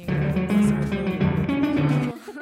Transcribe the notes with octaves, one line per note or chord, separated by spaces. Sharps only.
D#2 D3 F#3
G3
F#3
G#3
D2 C#3
G3
F#3
F2 D3 G3
C#4
D4
D2 D3 C#4
B3